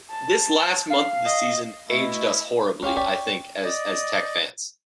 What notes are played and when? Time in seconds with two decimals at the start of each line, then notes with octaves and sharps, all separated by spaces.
0.10 A5
0.90 F5
1.25 D#5
1.89 B2 A3 E4 D#5
2.83 C#4 F4 G4 G#5
2.96 C#5 D5 G5 B5
3.64 D5 D#5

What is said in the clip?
this last month of the season aged us horribly, I think, as as Tech fans.